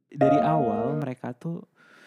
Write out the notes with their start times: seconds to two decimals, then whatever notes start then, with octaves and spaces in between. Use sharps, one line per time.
0.21 A#3 D#5 F5
0.39 A#3
0.58 A#3
0.75 A#3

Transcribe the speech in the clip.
Dari awal mereka tuh